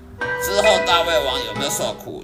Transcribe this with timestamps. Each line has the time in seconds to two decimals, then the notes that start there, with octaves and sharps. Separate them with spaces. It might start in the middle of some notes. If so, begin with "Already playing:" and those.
0.21 B4 D5 A#5 G6
0.64 E5 B6 D#7
1.56 G#3 A4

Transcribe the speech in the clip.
之后大卫王有没有受苦？